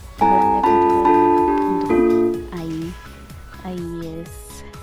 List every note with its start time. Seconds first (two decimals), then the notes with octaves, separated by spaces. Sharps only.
0.21 C4 E4 A4 G#5 A#5
0.63 C#4 F4 A4 A5 B5
1.05 D4 F4 A4 A5 B5
1.48 D4 G4
1.89 A#3 D4 F4 A4